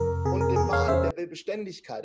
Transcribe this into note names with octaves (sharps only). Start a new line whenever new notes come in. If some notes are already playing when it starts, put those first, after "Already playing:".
Already playing: F2 C3 A#4
C3 G#4
A#4
E2 G#4
C#5 F5
C#4 C5 E5